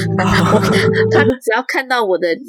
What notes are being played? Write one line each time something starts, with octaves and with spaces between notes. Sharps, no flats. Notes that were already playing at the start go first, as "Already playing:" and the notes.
Already playing: A2 E3 G3 G4
A2 G3 A4
A4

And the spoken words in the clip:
哦、他只要看到我的